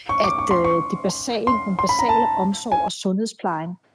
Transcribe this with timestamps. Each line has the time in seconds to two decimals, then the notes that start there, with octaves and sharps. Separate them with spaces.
0.09 C#6
0.24 D6
0.38 C#6
0.51 C6
0.64 C#6
1.47 C6
1.79 C6
1.89 B5
1.99 A#5
2.09 A5
2.72 G#5